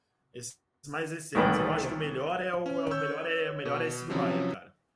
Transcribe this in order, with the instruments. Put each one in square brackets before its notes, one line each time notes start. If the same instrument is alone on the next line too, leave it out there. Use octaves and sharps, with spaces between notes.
[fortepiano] C2 A2 D#3 E3 B4 G5
[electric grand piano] C#4
C#5 C#6 E6 G6
B2
C3 F3 F#3 C#4 E4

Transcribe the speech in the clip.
Esses mais recentes. Eu acho que o melhor é o, é o melhor é o melhor é esse do Bayern, cara.